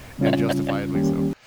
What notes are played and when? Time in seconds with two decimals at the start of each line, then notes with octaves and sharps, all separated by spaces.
0.19 C#3 G3 C#4 F4
0.95 D#3 G3 A#3 C#4 G4